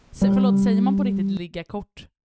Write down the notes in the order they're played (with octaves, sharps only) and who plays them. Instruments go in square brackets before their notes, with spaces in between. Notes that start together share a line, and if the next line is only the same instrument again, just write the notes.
[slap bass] G3